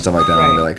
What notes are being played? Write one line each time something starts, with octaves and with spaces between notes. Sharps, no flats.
D#6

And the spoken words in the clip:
stuff like that, I'm gonna be like,